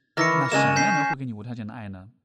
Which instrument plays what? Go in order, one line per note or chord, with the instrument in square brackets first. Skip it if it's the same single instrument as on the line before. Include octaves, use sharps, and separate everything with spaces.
[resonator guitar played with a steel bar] D#3 E3 [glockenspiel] F6 A#6 C#7
[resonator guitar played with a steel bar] C#3 G#3 A#3 [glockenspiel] G#5 E7
[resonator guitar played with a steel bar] C#4 [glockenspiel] G6 B6 C7